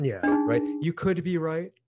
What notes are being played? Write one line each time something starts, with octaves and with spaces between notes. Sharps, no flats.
D4 D#4 G#4